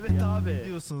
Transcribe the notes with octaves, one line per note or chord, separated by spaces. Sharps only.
F#2